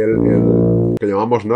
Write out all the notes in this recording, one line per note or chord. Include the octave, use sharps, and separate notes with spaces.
A#1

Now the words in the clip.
El, el que llamamos, ¿no?